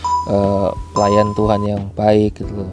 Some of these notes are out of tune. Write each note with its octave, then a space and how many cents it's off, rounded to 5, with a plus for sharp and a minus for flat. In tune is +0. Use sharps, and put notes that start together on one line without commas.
B5 -5
B5 +45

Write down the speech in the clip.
uh, pelayan Tuhan yang baik gitu loh.